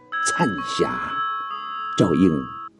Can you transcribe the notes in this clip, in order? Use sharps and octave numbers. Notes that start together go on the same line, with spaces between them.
E6 G#6
C#6
E6 G#6
D#6